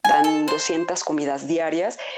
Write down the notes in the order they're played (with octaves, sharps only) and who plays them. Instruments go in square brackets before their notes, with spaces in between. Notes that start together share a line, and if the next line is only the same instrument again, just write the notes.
[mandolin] G#5
A4
C5